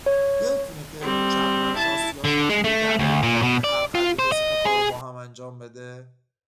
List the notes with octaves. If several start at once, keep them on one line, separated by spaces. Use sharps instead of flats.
C#5
G3 C4
E4 A5
D3
G#3
A3
D2
A#2
B2
D5
F4
C5
D#5
G#4